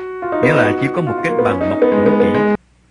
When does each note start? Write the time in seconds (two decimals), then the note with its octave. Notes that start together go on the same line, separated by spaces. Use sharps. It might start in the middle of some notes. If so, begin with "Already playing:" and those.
Already playing: F#4
0.22 F4
0.32 D#4
0.43 B3
0.54 D#4
0.65 F#4
1.07 F4
1.18 F4
1.28 A#3
1.39 B3
1.50 C#4
1.61 D#4
1.71 D#4
1.82 B3
1.92 G#3
2.06 B3
2.20 B3
2.34 G#3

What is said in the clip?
Nghĩa là chỉ có một cái bàn mọc cũ kỹ.